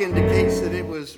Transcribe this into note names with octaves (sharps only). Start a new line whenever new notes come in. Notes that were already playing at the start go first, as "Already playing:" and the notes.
G#1 F#2 D#3 A3